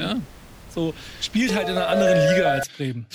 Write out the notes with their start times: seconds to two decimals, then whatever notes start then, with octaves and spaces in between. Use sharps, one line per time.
1.49 A4
1.63 F5
1.76 E5
1.92 C#5
2.07 G#6
2.29 F#6
2.45 F5